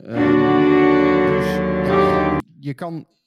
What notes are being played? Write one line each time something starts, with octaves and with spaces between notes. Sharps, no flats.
D#2 D3 F#3 D4 F#4
D#4 G4